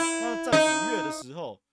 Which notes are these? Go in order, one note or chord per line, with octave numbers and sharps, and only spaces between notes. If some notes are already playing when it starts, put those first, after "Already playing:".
Already playing: E4
D#4